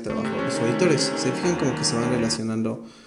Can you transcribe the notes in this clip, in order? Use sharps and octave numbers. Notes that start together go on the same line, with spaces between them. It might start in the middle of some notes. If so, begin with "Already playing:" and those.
A3
C3
C#4
D#3
A3
C3
C#4
D#3
F#3
D#2
D#2
D#3
F#3
D#2